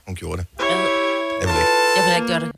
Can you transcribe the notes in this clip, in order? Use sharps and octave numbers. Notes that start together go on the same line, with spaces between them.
E4 G4 C#5 E5
F4 A4 B4 A5
A#3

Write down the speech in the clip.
Hun gjorde det. Ad. Jeg vil ikke. Jeg vil ikke gøre det.